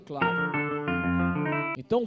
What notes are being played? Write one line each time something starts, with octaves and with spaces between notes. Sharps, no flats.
F3 A#4
D3
D3 A4
D3
F2 F4
F2
F3
D3
D#4
E4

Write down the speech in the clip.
claro. Então,